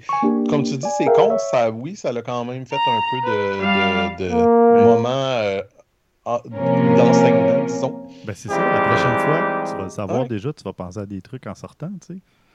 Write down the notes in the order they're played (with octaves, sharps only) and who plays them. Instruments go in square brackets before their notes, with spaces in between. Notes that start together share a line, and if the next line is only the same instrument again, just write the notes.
[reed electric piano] G#5 C#6
A#3 D4 G4
D5 G#5
G#4 A#4 E5 F5 G5
C#5 E5
[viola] A#5
B4
G3 F5
[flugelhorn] A#3
[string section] C3 F3 A#3 C#4 A#4
[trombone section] E3 G3 G#3 C4 D#4 G4